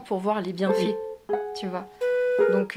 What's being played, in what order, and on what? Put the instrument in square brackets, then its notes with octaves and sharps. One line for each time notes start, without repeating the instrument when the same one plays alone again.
[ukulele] A4 C5
G#4 F#5
[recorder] B4
[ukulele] G#4 A#4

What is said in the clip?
pour voir les bienfaits, tu vois. Donc,